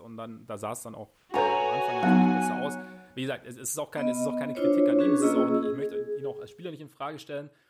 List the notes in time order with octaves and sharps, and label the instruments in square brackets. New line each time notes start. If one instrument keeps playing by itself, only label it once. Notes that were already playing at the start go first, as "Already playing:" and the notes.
[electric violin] F#4 [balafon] A4 B4 F#5 [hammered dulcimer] C#5 A#5 [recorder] G#5
[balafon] F#3 B3 D#4 [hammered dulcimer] F#5
[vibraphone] B3 D#5
D4 E4 F4 C5 C#5
C#4 D4 F#4 G#4 B4
A#3 C#4 F4 G#4 D#5 E6
G#4